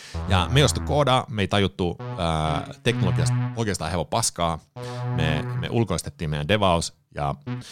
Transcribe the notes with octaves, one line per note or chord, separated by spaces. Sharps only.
E2
F#2
E2
B2
C#3
B2
B2
B2